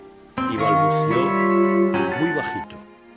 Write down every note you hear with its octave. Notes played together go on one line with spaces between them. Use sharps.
C4
D#3 A#4 F5 C#6
G3 F4 C#5 E5
F#3 C#4 G4
F#5 A5